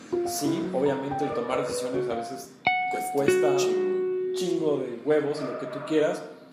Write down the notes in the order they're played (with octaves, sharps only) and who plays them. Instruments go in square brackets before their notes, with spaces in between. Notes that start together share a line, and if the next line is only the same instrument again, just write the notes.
[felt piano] F4
F5
E4
F#3
A#5
G5
A#4
B4
B4
F#4
F5
[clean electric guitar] F#5
F#4